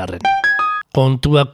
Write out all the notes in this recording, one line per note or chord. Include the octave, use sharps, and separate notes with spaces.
G5
G#6
D#6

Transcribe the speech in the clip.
arren. Kontuak